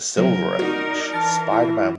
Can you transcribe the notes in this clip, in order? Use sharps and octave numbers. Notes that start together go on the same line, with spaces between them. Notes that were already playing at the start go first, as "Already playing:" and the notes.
C#3 F3 F#3 A#4
D#4 F#4 D5
E3 A5 F6 A6 C#7
E4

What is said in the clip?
Silver Age, Spider Man